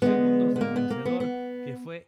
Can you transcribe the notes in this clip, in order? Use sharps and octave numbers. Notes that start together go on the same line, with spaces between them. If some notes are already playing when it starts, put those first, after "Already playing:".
D3 G#3 B3
B3
A#3
B3
A#3
B3
B3